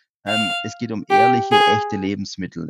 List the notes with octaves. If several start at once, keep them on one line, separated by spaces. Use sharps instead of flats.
F5
G4
G#4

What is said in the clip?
Ähm, es geht um ehrliche, echte Lebensmittel.